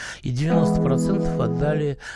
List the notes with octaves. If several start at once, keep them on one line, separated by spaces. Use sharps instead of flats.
E3 G#3 B3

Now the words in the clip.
и 90% отдали